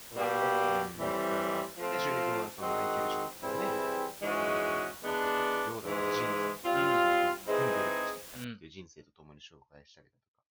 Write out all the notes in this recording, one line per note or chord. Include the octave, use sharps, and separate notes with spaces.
B2 G3 A#3 D4 G4
A2 E3 G3 C4
F3 A3 C4 F4
D#3 G#3 C4 D#4 F#4
E3 G3 C4 E4 G#4
G#2 E3 G#3 C#4 F#4
E3 G#3 B3 D4
G#2 E3 G#3
G3 C4 F4
E3 G#3 C4 D#4 G#4